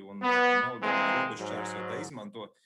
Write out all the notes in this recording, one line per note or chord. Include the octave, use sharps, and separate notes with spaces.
B3
E3 G#3 A#3 C4
G#2 F#3